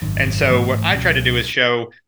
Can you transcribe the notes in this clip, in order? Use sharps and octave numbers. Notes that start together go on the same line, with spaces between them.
G#1 F#2 D#3
A1 G#2 E3 A3
C#2 B2 F#3 C#4